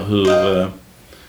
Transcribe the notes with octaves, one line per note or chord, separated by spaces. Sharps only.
C5 D#5 F5 G5